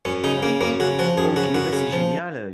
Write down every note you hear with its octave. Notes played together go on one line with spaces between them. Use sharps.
F#2 C#4
C#3 D#4
C#3 A#3
F#2 A#3
C#3 F#4
F3 F#4
F#2 G#4
C#3 F#4
F#2 F#4
C#3
F3